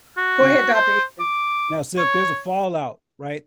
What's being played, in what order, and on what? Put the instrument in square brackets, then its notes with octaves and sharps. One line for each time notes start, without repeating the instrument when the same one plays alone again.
[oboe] F#4
C5
D6
C#5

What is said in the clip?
Go ahead, Dr. Ealy. Now, Silk, there's a fallout, right?